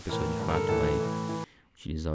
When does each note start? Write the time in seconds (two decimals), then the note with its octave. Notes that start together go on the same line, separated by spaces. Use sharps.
0.09 A2 E3 A#4
0.39 G2 D3
0.49 A#4
0.54 A4
0.69 A2 E3 A4
0.99 A2 E3
1.29 E3